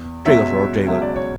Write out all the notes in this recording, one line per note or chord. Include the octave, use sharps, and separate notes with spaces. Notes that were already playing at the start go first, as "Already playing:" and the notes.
Already playing: E2
C#2 B2 F#3 E5
C#2 B2 F#3 E5
D5
C#5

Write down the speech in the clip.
这个时候，这个